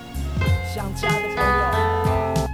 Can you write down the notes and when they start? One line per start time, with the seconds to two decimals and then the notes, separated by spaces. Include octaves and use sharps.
0.41 C5
1.03 G#4
1.37 B3
1.73 A3
2.06 C3